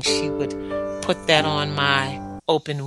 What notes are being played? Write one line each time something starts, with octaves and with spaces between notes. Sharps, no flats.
G2 G3 D4 A4
D5
G1 G2 D3 G3 G5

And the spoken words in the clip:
she would put that on my open